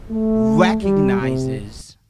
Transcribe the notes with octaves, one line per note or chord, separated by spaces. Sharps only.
A3
G3
C3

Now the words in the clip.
recognizes